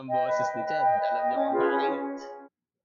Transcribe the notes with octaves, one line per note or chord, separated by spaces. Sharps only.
D#5 G5
B4
D#5 G5
B4
D#5 G5
B4
D#5 G5
C#4
F4 G#4 B4
C#4